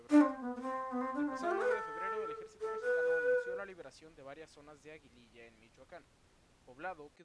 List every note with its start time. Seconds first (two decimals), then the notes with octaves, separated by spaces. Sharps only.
0.10 D4
0.21 C4
0.41 B3
0.55 B3
0.61 C4
0.91 B3
1.01 C4
1.15 D4
1.28 C4
1.42 F4
1.51 G4
1.61 B4
1.72 A4
2.61 A4
2.81 B4